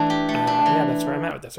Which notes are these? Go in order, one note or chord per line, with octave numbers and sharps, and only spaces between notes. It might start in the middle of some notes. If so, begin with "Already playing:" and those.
Already playing: E3 A3 D4
G4
A3
D4
E3